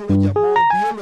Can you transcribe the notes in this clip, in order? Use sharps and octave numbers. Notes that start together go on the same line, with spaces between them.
G2
G#4
A#5
G#5